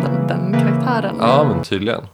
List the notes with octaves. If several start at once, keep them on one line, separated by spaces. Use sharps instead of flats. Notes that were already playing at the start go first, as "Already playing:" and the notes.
Already playing: C#3 E3 A#3 E4 B4
C#3 E3 A#3 E4 B4
C#3 E3 A#3 E4 B4